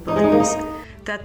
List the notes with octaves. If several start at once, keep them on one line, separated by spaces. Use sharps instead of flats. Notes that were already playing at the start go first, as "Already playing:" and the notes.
D#4
G#3
D#4
A#3
D#4